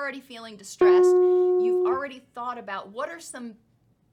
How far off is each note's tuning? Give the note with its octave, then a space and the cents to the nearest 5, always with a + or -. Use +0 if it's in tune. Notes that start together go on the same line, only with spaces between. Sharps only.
F#4 -35